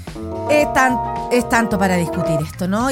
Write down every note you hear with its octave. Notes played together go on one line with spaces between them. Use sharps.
A2
F#3
A#3
D#5
A#5
G#4
D#5
F#4
A#4
E4
D#5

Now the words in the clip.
es, es tanto para discutir esto, ¿no?